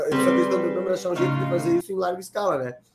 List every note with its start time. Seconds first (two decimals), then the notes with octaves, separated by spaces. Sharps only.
0.11 G3 C4 G#4 B4
1.15 A2 C#3 D#4 F4